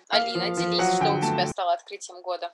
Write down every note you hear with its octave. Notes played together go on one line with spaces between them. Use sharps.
A#3 F5
F3
F3
F#3 F#5
D3 G5
A3 A5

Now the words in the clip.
Алина, делись, что у тебя стало открытием года.